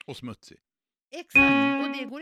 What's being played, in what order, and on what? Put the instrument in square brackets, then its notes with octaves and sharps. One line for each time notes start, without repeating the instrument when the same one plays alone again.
[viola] C#4 [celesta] D#7